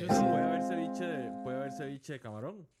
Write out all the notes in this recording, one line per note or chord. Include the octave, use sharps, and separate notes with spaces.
G#3 C4 F4 G5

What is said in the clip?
Pero sí. puede haber ceviche, de- puede haber ceviche de camarón.